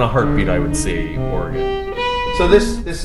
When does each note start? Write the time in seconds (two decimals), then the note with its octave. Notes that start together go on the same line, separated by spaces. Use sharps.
0.18 D3
0.68 D#4
1.15 C3
1.54 G4
1.96 B4
2.46 A#3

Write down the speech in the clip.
a heartbeat, I would say Oregon. So this this